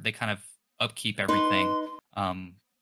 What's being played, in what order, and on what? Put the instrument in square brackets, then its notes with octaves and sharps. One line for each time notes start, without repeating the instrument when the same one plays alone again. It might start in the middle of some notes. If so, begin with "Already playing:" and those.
[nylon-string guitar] D#4 B4 [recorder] C6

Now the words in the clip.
They kind of upkeep everything. Um,